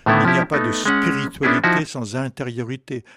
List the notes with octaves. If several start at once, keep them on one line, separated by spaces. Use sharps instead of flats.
A2 D3 D#3 A3 B3 E4
F3 C#4 E4 G4
A3 B3 D#4
G#3 C#4 F#5
B3 C#4 D4 E4 G#4 A#4
F3 D#4 E4 F#4